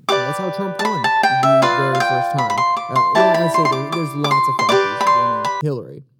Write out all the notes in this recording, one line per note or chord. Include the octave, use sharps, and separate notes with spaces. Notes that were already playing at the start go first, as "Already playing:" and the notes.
G4 B4 D5 D6
A5
B5
A5
G5
E5
F4 B4 D5 F5
F5
G5
B5
B5
C6
D6
C6
E4 G4 B4 D5 A5
B5
C6
C6
D6
D6
D6
C6
C6
G4 B4 D5 D6
B5
C6
B5